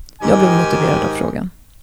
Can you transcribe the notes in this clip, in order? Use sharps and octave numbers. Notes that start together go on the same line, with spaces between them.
G#2 D#3 D#4 G4 A#4 G#5